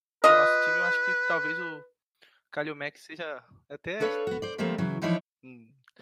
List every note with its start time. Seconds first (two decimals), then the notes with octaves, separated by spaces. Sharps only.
0.24 F4 B4 D#5
4.00 D4 A4 B4 C#5 F5
4.27 B3 F#4
4.42 C5 D5
4.58 F3 G3 A3 A#3 C4
4.78 C#3 E3 F#3
5.02 E3 F3 D#4 E4 C#5 D5